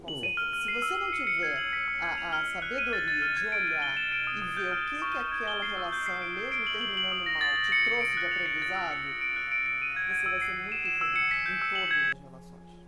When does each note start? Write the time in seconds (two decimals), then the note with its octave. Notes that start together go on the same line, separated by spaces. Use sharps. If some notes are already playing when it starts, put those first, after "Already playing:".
0.08 F#7
0.23 D#7
0.37 F6
0.53 F6
0.68 C7
0.82 E6
0.97 E6
1.13 C#7
1.27 C#7
1.43 G#6
1.57 F#7
1.73 B6
1.88 E6
2.03 G#6
2.18 F7
2.33 F6
2.48 F6
2.62 F#6
2.78 D#7
2.93 A6
3.08 A6
3.22 F6
3.37 G#6
3.52 D7
3.67 D7
3.82 G7
3.97 E7
4.12 D7
4.27 D#6
4.42 D#6
4.57 G6
4.72 F6
4.86 D7
5.02 C#6
5.17 C#6
5.32 G#6
5.48 G7
5.62 C7
5.77 E6
5.92 G6
6.06 C7
6.22 D7
6.36 G6
6.52 D7
6.67 F#7
6.81 F#7
6.97 F#7
7.12 D#6
7.26 A#6
7.41 A6
7.56 A6
7.72 C#7
7.87 C#7
8.01 D7
8.17 F#6
8.31 F7
8.46 C#7
8.62 A6
8.76 E6
8.91 C#7
9.06 C#7
9.21 D7
9.36 F#6
9.52 D7
9.66 D7
9.82 D#7
9.96 G#6
10.11 G#6
10.26 E6
10.41 C7
10.57 C7
10.72 E7
10.86 E7
11.01 E6
11.16 C#7
11.31 B6
11.46 G6
11.62 E6
11.75 F#7
11.91 G#6